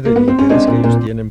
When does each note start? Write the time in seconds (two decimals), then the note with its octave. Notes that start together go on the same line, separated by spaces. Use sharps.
0.05 A#3
0.16 B3
0.28 C4
0.39 C#4
0.49 G#3 C4 D4
0.67 A#2
0.84 A#2